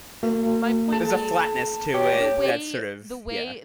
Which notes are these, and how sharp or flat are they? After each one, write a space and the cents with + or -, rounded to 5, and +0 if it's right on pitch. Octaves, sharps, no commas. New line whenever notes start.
A#3 -40 F#4 -5
A4 -45 A5 +20
G4 +0 C#5 +5